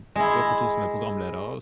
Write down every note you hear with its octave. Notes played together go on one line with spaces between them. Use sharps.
G#3 E4